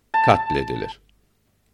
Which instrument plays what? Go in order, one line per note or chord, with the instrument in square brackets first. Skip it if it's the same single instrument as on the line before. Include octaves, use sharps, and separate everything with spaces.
[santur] A5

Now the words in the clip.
katledilir.